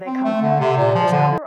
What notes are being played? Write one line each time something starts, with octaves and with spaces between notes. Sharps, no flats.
C4
A3
D3
C3
A#2
F3
D3